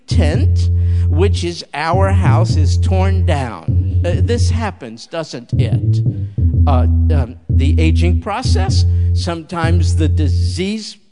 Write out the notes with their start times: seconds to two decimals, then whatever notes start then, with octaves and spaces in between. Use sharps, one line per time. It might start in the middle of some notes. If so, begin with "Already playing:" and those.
0.11 E2
0.34 F2
1.93 F2
2.04 G2
2.09 F2
2.25 A2
2.49 F2
3.68 F2
3.80 G2
3.91 F2
4.02 G2
4.13 F2
4.25 G2
4.36 F2
5.53 F2
5.59 G2
5.72 G2
5.82 A2
6.06 G2
6.38 E2
6.54 E2
7.50 E2
8.45 E2
8.68 F2
9.64 F2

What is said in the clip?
tent, which is our house, is torn down, uh, this happens, doesn't it? Uh, um, the aging process, sometimes the disease